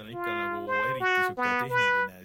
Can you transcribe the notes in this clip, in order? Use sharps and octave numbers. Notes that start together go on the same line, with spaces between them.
F4
C5
F#4
B3
B4